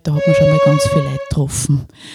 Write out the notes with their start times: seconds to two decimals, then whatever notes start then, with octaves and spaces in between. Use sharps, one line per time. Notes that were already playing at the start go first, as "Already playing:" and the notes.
0.17 C#5